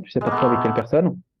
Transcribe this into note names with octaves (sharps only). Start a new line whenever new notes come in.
G#3
A#3
B3
A3